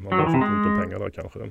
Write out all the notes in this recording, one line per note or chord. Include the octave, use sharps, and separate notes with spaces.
F#3
D#3
E3
C3
G#3